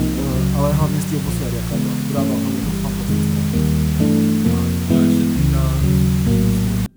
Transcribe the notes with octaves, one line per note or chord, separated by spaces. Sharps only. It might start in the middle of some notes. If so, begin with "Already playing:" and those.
Already playing: C2 C3 F3 A#3 D#4
C#2 C#3 F#3
G2 D3 F#3
B1 A#2 F3
C#3 E3 G#3 B3
G2 E3 A3 C#4
G1 G2 E3 G3
F2 C3 D#3 G#3
D#2 D#3 G3 A#3
G2 E3 A3 D4
F2 C3 F3 A#3
G2 E3 G#3 B3 E4
C#2 C#3 E3
D#2 C#3 F#3
A#1 A2 F#3 A#3